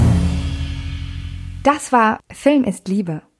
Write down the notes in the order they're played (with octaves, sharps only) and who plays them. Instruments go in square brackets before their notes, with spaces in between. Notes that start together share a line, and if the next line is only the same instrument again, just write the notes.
[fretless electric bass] F1 C#3 [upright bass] F3 F#3
[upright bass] D#2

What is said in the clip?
Das war Film ist Liebe,